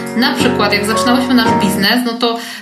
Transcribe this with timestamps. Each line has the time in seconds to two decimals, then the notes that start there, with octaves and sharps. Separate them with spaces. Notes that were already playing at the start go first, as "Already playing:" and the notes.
Already playing: C#3 F#3 A#3
0.40 F#2 C#3 F#3
0.92 C#5 C#6
1.45 F#2 D#3 A#3 A#4 A#5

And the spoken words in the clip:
Na przykład, jak zaczynałyśmy nasz biznes, no to